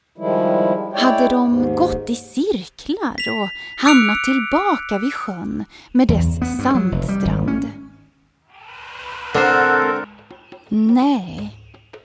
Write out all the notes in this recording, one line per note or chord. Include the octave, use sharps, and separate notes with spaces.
D#3 F3 G3 G#3 E4
G#3 E4 C#5 D5 G5
D#2 G#2
B6 F7
D6 E6 F#6 C#7 D7 F7
E2
B3
G2
F#3
F1
G3
G#1
C#4
D3 C4 D4 A4 A#4 C5 F#5